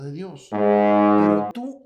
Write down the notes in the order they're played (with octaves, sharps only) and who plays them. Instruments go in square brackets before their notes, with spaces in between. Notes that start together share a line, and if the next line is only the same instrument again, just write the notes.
[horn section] G#2